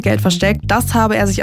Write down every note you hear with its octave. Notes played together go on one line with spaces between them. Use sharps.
G#2
F3
D2
G#1
F#1
G#1